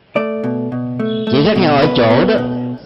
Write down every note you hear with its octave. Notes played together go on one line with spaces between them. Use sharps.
A3 D5
B2
B2
A3
A3
B2
B2 B4
B3
B2